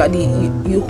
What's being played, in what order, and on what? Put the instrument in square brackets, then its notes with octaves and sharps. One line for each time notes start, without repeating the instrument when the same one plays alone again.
[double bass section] B2